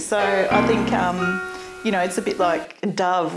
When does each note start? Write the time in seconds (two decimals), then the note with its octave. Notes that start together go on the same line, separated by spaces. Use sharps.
0.18 G#4 B4 D5 D#5 F5
0.51 C2 F2 A#3 G#4 C6 D7
1.18 F#4 D#6 F6
2.41 D#4